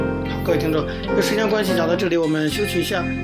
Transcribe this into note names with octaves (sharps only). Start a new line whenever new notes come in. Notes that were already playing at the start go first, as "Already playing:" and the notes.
Already playing: C3 D#3 A3 C4 A#4
A2 A3 C4
C#3 F3 A3 C4 A#4
A#2 F#3 A#3 C#5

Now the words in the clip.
各位听众，由时间关系讲到这里，我们休息一下，